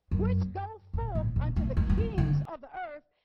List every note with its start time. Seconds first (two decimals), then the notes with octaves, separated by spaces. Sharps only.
0.11 F#2
0.93 A2
1.15 A2
1.36 B2
1.56 A3
1.77 G#3
1.90 F#3
1.98 F3
2.18 D3